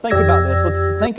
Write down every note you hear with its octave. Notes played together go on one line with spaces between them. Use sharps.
F2 G4 D5 E6 G#6 A#6